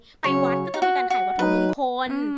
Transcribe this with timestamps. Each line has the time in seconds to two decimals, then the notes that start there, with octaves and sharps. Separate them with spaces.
0.24 C#3 F#3 C#4 C#5
0.74 D#4
0.82 F#4
1.10 F#4
1.38 F#3 D#4 B4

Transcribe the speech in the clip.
ไปวัดก็จะมีการขายวัตถุมงคลอื